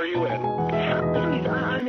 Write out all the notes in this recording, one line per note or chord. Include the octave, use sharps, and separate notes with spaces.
B2 A5
B2 G#5
G#3 G#5
E2 F#5
G#3 E5
B2 D#5
E2 D#5
E2 B4
F#3
G#2